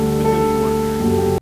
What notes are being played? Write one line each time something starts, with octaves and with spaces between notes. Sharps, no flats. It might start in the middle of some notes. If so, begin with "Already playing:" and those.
Already playing: D2 D3 G3 A4
A4
F#2 C#3 F#3 G4
A4
G4